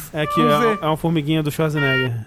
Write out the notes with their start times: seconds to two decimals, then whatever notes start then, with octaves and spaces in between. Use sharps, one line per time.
0.24 D5
1.76 A#4